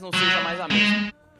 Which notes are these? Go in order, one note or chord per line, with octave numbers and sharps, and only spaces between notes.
F#3
G#3